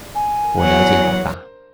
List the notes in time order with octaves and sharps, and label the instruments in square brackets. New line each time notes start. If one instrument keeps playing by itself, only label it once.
[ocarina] G#5
[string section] E2 F#3 [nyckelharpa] C#5 F#5